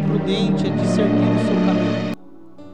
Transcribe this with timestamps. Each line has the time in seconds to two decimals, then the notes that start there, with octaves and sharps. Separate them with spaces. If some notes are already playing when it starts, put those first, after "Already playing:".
Already playing: F#2 D#3 G3
0.50 A#2 F#3 A3 D4 D#5